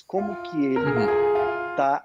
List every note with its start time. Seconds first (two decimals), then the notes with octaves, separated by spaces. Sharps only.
0.18 F4
0.76 A#4
0.87 G#4
0.96 F4
1.08 G#4
1.35 F4